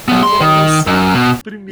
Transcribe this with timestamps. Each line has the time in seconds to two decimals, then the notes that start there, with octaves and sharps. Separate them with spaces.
0.08 F#3 B3
0.23 G2 C6
0.41 D#3
0.87 F#2
1.14 B2